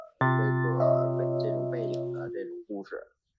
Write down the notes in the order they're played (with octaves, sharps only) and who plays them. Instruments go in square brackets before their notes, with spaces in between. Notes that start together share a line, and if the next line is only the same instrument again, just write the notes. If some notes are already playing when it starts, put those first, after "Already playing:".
[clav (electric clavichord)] C3 [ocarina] F4 [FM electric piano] A6
[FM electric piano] C#5 D#5 E5